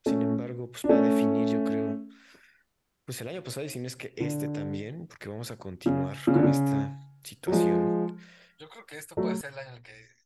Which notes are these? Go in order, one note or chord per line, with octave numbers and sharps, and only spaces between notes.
A3 C#4
D4
A3 C#4
D3
C#3
C#3
D3
C#3
F#3
F3 G#3
F#3 A3